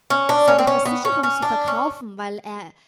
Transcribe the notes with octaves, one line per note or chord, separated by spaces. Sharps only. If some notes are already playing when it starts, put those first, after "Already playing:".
C#4
D4
C#4
C4
C#4
B3
C#4
C#4
D4
C#4